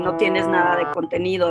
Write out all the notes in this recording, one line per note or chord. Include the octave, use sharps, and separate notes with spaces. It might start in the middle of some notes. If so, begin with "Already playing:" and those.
Already playing: E3
D3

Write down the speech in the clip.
no tienes nada de contenido,